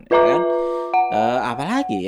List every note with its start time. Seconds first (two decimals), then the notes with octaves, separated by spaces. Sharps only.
0.11 F4 B4 E5 A#5 D6
0.94 F#5